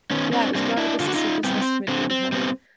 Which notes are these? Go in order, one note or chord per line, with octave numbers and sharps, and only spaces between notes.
D#3 B3 C#4
C4 D4
G3 A#3 C4 D4
D4 E4
D3 F4
F#4
D#4 F4
G3 B3 C4
D3 C4
C4
G3 B3 C4